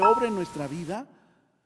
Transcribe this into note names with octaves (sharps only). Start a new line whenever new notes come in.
A#5 E6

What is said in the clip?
obra en nuestra vida,